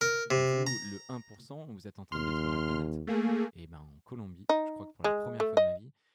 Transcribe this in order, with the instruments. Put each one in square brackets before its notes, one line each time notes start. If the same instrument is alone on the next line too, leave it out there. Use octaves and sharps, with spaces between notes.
[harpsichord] A#4
C3
A#5
[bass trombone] D#2 [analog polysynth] C6 F6
[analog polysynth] A3 A#3 G#4
[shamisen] D#4
G#3
A3
D#5